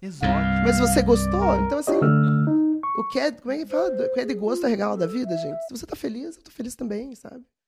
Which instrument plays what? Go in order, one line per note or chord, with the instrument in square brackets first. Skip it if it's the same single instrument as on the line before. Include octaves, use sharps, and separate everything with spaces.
[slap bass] C2 G2 [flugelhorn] F5
[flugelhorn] D5
A#4
[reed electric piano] D4 F4 G4 C#5 D#5
D3 A3 E6 F6
D#4
C#6
[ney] G#3
C5
G#4
F4
C4
A4
E5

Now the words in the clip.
Exótico. Mas você gostou? Então, assim, o que é, como é que fala? O que é de gosto é regalo da vida, gente. Se você tá feliz, eu tô feliz também, sabe?